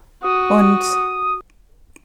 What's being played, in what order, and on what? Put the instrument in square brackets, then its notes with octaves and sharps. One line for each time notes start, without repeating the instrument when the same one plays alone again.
[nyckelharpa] F#4 [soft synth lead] D#6